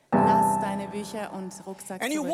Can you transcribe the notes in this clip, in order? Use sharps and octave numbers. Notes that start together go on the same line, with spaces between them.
E2 G2 C3 A5